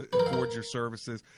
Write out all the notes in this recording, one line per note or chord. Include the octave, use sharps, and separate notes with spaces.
B4
A#4
F5
A#4